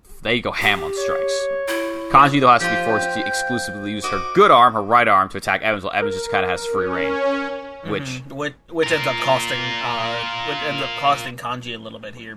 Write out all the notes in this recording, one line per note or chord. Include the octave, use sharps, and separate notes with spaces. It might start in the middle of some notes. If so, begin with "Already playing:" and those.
G4
C#5
E4
F3 F4 G4
G5
F#4 D#5 D6
A#4
C#4
F4 A#4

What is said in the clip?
they go ham on strikes. Kanji though has to be forced to exclusively use her good arm, her right arm, to attack Evans, while Evans just kind of has free reign. Which Mhm. which which ends up costing uh which ends up costing Kanji a little bit here